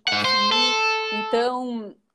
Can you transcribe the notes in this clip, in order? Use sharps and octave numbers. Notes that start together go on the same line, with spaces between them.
G#2 F#5
C5
A4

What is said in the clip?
consumir. Então,